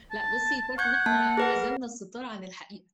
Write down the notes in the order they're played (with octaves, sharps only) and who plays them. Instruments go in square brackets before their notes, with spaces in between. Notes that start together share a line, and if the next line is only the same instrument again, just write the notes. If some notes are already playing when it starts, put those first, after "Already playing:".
[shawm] A5
[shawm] F#5 [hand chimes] C#6 G6 G#6
[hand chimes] A#3 A5
[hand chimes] G#4 B4 F#5 [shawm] A#4